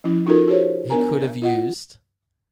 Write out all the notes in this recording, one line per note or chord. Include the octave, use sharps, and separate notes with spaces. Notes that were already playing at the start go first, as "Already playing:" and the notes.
F3 C#4 E4
C#4 D#4 F4 F#4 A4 A#4
F#4 G4 C5 C#5
B3 D4 A#4 G#5 A#5
F4 D#5 F#5